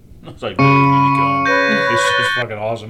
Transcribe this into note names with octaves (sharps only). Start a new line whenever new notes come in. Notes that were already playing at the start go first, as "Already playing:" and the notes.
C#3 B5 C#6 C#7 D#7
B4 C#5 G6 A#6 D#7
F#6 A6 G7